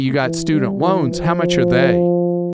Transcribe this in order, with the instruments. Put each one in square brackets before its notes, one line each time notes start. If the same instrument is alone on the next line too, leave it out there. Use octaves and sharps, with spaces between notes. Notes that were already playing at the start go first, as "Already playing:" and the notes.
[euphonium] E3
G3
E3
F3